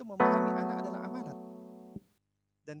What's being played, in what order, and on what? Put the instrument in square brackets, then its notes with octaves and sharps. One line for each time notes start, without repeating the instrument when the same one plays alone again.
[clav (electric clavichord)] F#3 A3 B3 B4